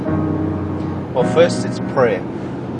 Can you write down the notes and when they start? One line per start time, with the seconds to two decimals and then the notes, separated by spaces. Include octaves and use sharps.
0.05 F#2 D#3 G#3 D#4
1.19 A#2 F#3 C4 D#4